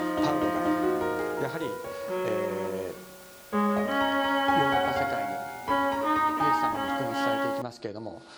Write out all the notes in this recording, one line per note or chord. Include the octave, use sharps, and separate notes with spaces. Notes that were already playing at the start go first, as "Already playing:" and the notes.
Already playing: F3 D#4
D#4
D#4
D#4
F#4
A#4
G#4
A#4
B4
C#5
F#3
G#3 C#5
D#5
C#4
A#5
A#5
G#5
F#5
F#5
F5
C#4 B5
A#5
D#4
A#5
D#4 G#5
G#5
C#4
F5
C#4